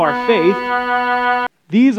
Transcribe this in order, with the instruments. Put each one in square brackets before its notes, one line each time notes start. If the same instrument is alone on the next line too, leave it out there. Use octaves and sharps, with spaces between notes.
[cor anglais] B3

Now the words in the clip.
our faith, these